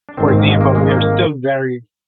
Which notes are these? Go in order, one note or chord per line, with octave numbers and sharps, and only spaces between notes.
D4
G#1 G#2 D#3 C4
C4
A#3
G#3
A#3
G#3
A#3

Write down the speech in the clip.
for example, we are still very